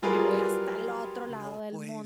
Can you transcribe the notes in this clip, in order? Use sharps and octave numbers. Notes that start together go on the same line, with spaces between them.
F#3 G3 F4 G#4 A#4 B4